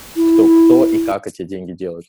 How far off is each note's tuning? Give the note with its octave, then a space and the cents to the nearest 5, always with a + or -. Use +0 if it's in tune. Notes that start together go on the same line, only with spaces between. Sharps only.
E4 +0